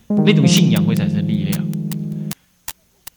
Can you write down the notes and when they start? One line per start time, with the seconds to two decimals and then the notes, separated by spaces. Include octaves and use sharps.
0.10 G#3
0.17 D#3 G3
0.43 F3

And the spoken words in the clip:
那种信仰会产生力量。